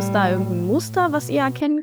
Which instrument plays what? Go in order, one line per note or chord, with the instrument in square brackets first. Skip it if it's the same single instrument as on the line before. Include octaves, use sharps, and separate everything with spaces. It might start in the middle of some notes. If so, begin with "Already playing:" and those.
Already playing: [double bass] A2 [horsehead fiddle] G3
[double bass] B2